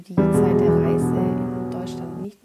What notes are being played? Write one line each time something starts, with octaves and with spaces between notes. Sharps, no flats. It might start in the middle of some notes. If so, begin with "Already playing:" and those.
E2 G3
B2 G#3
F#3 G#3
G#3
E2
E2 G#3
B2
F#3